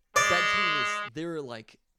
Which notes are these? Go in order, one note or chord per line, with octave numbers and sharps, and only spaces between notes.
G#3 D5